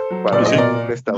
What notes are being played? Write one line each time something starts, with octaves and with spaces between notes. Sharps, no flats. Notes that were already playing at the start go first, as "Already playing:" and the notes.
Already playing: A4 C5
F#3
A#2 D5
D#5
A#2 A#4 D5